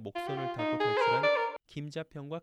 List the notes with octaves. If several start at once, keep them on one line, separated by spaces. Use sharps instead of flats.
F4
G4
F4
D#4
G#4
C5
A#4
D5
A#4